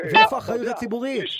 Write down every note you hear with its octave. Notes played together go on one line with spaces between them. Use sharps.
A4